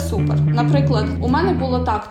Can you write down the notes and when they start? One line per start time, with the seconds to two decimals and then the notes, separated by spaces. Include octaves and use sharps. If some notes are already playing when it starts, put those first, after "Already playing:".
Already playing: E2
0.18 D3 D4
0.46 D3
0.60 D4
0.74 E2
1.02 E2 C#4
1.30 E2
1.44 B3
1.58 E2